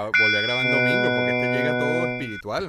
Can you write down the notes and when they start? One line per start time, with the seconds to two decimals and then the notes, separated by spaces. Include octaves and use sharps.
0.14 F#6 C7 D7
0.62 B2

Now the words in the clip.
volver a grabar en domingo porque este llega todo espiritual.